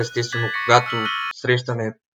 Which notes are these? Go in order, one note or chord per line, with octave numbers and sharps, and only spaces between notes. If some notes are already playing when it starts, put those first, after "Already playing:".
F#6
D6 F#6 G#6 A6 B6 F#7
C#6 D6 A#6 B6 C#7
E6 F6 B6 F#7
F#6 A#6 D#7 G7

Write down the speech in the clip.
Естествено, когато срещаме